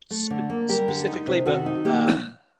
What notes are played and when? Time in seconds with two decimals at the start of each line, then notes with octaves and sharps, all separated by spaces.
0.11 A3
0.30 D3
0.50 A#3
0.69 G3 G4 A#4
0.88 D3
1.07 D#4
1.27 C3
1.46 D#3 F#4 A4
1.66 D#4
1.85 A#3 G4 A#4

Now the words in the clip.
spe- specifically, but um,